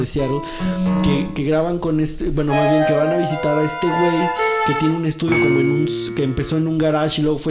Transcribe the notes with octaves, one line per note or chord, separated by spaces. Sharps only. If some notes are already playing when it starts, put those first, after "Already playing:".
E4
F#3
D#2
D#5 E5 G#5
C4 G5
B4 F5
A5
A4
A#2 C#7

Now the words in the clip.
de Seattle. Que, que graban con este, bueno, más bien que van a visitar a este güey que tiene un estudio como en un, que empezó en un garage y luego fue